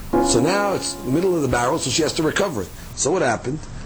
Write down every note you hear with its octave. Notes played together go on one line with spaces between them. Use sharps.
B3 C#4 F4 B4